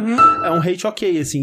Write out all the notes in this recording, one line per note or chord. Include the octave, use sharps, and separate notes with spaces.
E6